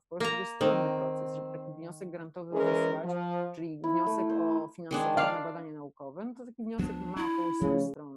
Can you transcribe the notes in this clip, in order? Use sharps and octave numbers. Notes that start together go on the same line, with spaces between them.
A#3 A#5
D#3 C4
E3 G#3 C#4 G#4 A#4
F3
E4
A3
C5
D#3 G#3 D4
D4 D5 F5
D2 F3 B3 D4
D4 E4
C#3 F3 A3